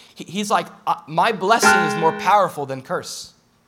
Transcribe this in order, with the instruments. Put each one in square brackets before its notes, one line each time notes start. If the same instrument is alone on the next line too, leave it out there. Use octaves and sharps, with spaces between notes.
[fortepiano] G#3 G5 A5 F6 F#6